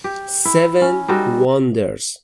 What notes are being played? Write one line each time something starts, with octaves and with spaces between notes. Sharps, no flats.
G4
E4
C#4
G3 D#4 F#4 A4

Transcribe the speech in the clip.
Seven Wonders.